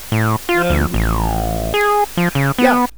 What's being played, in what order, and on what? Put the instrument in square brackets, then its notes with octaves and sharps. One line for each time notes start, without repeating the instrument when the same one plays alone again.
[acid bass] A2
F4
D2
A1
G#4
F3
C#3
B3